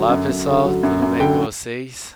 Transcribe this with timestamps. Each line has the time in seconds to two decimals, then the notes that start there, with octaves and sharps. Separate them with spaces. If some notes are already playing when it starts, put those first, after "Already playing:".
Already playing: D3 F#3
0.10 F#2
0.28 F#2
0.47 D3
0.65 F#3
0.83 F#2
1.02 F#2
1.20 D3 G5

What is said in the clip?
Olá pessoal, tudo bem com vocês?